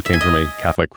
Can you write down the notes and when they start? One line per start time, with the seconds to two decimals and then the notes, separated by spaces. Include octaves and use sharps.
0.06 E5
0.13 G#5
0.21 D#5